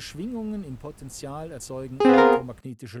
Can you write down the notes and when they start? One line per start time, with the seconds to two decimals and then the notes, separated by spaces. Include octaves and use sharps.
2.00 G#4
2.05 C4
2.09 B3
2.13 F4
2.18 A#4